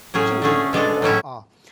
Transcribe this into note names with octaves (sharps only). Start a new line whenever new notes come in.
A2 F#3 C#4 G#4
D3 A3 C#4 G#4
B2 G#3 D4 A4
A2 F#3 C#4 E4